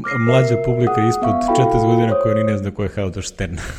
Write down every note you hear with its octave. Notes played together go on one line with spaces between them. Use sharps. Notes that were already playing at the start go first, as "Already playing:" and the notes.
D6 F6 A#6 C7
A#4 E5 C7
G#4 F#5 D#6
B3 E5 F5 C#6
E4 F#4 A4 F5 G5 B5
C5 C#5 D#6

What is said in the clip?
mlađa publika ispod 40 godina koja ni ne zna ko je Howard Stern.